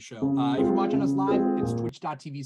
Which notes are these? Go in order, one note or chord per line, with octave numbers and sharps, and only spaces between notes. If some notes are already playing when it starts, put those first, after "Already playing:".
C#3
G#3 C4 F4 G#4
C#3
G#3 C4 F4 G#4
A#2